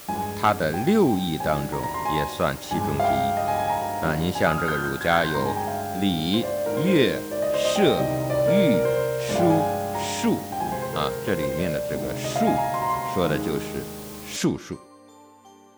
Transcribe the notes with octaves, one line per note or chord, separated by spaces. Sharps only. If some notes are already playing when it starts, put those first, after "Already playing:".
G2 F3 G#3 G#5
G5
G5
D#2 D3 G3 G#5
A#5
A#5
C6
G#5
G2 F3 G#3 G#5
F5
G5
D#5
G#5
G#5
A#5
F2 D3 G3
G#5
D#6
F6
G6
G#6
G6
C6
G2 D3 G#3 A#5
G#5
G5
F5
C5
D5
G#2 D#3 G#3 A#4
C5
C5
D5
D#5
C5
D#5
G5
D#5
C2 C3 D#3 G3
D5
A#4
A#4
C5
G2 F3 G#3 D5
F5
G5
G#5
A#5
G5
D2 C3 F3 G#3 G#5
C5
C5
A#4
C5
C5
D5
D2 C3 D#3 G#3
D#5
F5
G#5
A#5
C6
A#5
C6
D#2 D#3 G#3